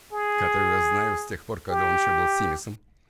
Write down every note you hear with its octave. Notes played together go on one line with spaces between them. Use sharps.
G#4
G4